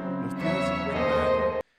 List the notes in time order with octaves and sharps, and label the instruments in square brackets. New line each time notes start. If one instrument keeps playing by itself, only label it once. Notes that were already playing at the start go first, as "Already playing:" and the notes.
Already playing: [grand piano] C#3 F#3 C4 E4
[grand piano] E2 C#3 F#3 [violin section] C#5 E5
[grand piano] D#2 D#3 A3 D#4 G#4 [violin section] C5 D#5